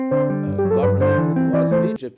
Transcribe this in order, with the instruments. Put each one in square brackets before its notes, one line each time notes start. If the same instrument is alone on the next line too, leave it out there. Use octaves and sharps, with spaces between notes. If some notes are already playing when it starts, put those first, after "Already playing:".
Already playing: [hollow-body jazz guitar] C4
[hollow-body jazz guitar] D3 [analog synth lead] C5
[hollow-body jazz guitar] G3
G2
[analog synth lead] G4
[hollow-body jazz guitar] F#3
[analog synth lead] A4
[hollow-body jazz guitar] G2 [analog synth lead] B4
[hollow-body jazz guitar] D3 [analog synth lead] C5
[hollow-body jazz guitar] E3
C4
[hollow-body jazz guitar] E3 [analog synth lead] D5
[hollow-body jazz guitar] A3 [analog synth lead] C5